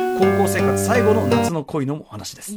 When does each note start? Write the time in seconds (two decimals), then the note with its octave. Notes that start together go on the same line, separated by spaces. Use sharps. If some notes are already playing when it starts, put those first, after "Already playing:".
Already playing: F#4
0.22 G2
0.59 G2
0.94 G2
1.31 A#3